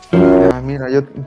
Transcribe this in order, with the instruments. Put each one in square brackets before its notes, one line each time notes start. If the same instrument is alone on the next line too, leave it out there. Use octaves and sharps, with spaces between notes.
[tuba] F#2 [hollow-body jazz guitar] F3